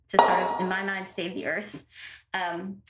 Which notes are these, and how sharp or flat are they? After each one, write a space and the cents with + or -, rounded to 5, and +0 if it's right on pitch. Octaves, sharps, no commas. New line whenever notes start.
A#5 +30